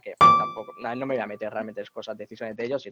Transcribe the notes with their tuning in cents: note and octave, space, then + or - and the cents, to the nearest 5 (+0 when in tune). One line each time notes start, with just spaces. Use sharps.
D6 -15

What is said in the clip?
que tampoco, no, no me voy a meter realmente en cosas, decisiones de ellos y